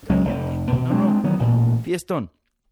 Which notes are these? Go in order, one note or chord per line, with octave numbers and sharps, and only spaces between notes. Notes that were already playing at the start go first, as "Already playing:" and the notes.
C#2 F#3 G#3 C#4
F1
B2
G#3 B3 C4 D4
D#3 E3 F#3 B3
A1 A#2